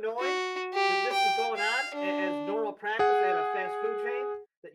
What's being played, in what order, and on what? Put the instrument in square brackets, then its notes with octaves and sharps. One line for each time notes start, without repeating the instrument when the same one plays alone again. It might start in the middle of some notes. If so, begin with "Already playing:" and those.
[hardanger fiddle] F#4
G4
G5
F5
D4
[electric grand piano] G#4 F#5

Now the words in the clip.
knowing that this is going on as normal practice at a fast food chain that